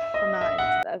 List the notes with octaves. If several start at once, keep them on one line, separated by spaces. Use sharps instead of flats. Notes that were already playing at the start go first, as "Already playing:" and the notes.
Already playing: E5
D#5
E5
F#5